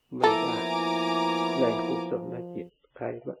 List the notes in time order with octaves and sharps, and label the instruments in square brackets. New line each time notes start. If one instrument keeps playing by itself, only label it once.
[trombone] F3 [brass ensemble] A#3 B3 E4 [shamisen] A4 [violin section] G#5 A#5 D6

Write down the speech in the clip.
ไม่ได้ในกุศลจิต ใคร